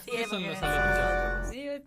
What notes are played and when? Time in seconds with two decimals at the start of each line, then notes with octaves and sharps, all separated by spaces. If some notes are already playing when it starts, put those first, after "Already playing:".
0.11 D#6
0.63 F1 G#3 F#4 D5 F#5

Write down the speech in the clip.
Sí, ¿Qué son los son alótropos? alótropos. Sí,